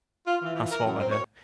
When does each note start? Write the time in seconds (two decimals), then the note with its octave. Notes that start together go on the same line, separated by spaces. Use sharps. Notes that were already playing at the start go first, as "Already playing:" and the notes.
0.25 F4
0.39 E3
0.53 E3
0.69 A#4
0.84 F#2
0.98 C4
1.10 C#5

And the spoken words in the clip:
Han svarade,